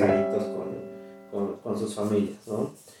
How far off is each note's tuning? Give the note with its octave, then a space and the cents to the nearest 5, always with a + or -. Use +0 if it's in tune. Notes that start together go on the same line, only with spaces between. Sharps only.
G3 +0 C#4 -10 E5 +0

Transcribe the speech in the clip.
adictos con, con, con sus familias, ¿no?